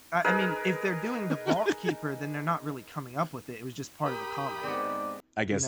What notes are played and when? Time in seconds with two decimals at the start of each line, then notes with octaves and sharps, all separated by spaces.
0.24 D#4 G#4 A#4 B4
4.06 G4 A#4 B5 D#6
4.64 G#2 B3 C4 D5